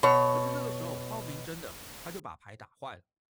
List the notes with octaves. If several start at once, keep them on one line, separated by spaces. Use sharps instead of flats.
B2 C#5